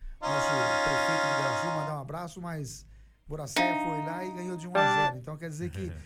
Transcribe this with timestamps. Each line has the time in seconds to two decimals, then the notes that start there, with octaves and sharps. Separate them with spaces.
0.23 C#4 D#4 F4
3.56 D4 D#4 E5 F5
4.75 G3 D4 D5 A5